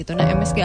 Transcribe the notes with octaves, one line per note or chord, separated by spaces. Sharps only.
D5
E2 C#3 E3 C#5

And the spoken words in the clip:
gitu. Nah MSG